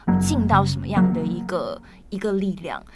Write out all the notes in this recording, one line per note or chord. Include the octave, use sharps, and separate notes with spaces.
F#1 F#3 A#3
C#3
F#3 A#3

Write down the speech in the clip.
尽到什么样的一个一个力量？